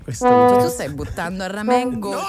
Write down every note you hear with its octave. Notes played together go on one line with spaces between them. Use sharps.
B3
B3